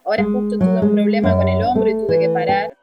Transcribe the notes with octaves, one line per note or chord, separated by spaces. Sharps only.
G#3
F#3
G#3
F#2
A3
E3
G#5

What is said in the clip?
Ahora justo tuve un problema con el hombro y tuve que parar,